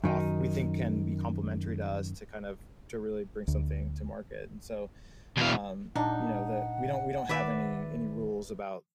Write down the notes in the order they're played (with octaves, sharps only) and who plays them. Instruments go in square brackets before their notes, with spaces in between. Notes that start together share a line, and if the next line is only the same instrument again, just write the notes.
[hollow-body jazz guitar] F#2 D#3 D#4
[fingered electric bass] D2
[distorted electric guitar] E2 F5 [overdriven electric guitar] B2 E3
[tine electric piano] A#2 [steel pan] D4 [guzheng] D#4 [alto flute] F#5
[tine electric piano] D#3 [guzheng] B4 D5 E5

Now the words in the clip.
off we think can be complementary to us to kind of to really bring something to market. And so um you know that we don't we don't have any any rules about